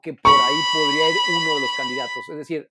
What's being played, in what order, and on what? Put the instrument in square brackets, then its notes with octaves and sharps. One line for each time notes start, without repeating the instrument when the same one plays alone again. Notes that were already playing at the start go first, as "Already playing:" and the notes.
[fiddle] B5 [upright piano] C#6